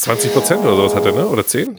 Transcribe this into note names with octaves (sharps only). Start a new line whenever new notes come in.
E2 G#3 A#3 G#4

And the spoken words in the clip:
20 Prozent oder sowas hat er, ne? Oder 10?